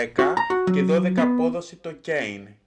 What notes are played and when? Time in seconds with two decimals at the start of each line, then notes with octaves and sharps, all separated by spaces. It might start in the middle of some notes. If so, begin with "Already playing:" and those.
0.19 F#4
0.37 A#5
0.50 F#4
0.67 F#3
1.18 B3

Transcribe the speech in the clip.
10 και 12 απόδοση το Κέιν.